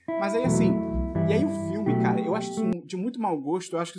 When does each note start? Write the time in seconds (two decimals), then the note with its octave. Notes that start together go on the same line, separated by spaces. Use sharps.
0.08 E4
0.44 E2 B2 F#3 A3
1.15 G2 E3 G3 E4
1.86 B2 F#3 A3 G4
2.57 A3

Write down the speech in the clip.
Mas aí assim. E aí o filme, cara, eu acho isso de muito mau gosto, eu acho que